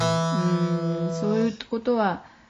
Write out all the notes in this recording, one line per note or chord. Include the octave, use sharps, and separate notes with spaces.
E3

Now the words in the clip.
うん、うん、そういうことは